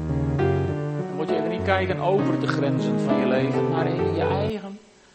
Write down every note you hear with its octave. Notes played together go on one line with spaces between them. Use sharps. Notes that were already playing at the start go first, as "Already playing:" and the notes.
Already playing: D#2
C#3
F#2 F4 G4
D3
F#3
A3 E4 F#4
F#2
D3
C3 C#4 D#4
D#3
G#3
B3 D4 E4
C3
G4 A4
D#3
F#4 G#4
F#2 G4 A4
A4 B4
C#3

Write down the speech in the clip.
Dan moet je even niet kijken over de grenzen van je leven, maar even je eigen